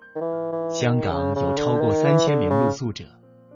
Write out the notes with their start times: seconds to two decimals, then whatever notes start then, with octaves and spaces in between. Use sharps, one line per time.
0.16 D#3
0.21 E3
0.52 E3
0.82 D#3
1.12 C#3
1.36 C#3
1.58 D3
1.81 D#3
2.05 E3
2.28 D3
2.50 C#3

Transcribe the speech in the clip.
香港有超过三千名露宿者，